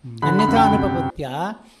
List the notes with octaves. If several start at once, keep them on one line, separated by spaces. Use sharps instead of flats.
D3 B5
B5
F#2
G5
C3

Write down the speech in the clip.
अन्यथा अनुपपत्या